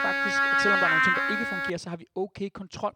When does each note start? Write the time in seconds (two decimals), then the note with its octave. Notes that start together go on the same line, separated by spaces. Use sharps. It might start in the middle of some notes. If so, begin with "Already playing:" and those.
Already playing: C#4
0.86 C4
1.14 C#4